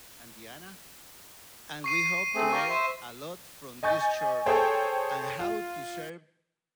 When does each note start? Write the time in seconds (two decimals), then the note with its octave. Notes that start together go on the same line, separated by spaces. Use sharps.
1.84 C#6 C7 D#7
2.35 A3 C4 G#4
2.53 G4 A#4 F5 C#6
2.69 C5 E5 C#6
3.83 D#5 G#5 C#6 G6 A6
4.46 G#4 A4 C5 C#5 G5
5.39 F4